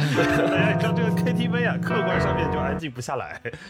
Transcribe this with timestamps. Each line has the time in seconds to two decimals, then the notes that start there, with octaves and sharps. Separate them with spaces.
0.14 D4 F4 G#4 C5 E5 F5
0.54 G#2 B2 D#3 F3
1.90 A#3 F#4 G4 B4 E5
2.10 F#1 E2 F#3 A#4 G#6 B6